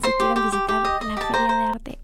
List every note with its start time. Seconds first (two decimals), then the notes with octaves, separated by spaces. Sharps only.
0.03 C5 C6
0.20 G4
0.36 G4
0.52 G4
0.69 G4
0.85 D#5
1.01 D#5
1.17 G4 A5
1.34 C5 A#5
1.49 C5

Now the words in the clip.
si quieren visitar la Feria de Arte